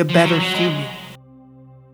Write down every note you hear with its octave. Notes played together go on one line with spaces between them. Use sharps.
F3
F#3
F#3
G#3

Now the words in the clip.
a better human.